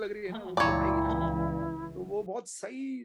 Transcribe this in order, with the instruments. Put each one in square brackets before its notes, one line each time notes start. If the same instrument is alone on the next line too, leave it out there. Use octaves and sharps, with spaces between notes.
[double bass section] C#2 E3 [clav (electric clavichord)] G2 A#2 [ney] E4 [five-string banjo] C#5 D5